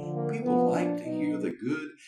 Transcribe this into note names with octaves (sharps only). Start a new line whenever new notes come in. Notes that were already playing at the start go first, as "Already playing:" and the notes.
Already playing: D3 F3
A#3
A#2 F3 B3
D4
B2 F#3 D#4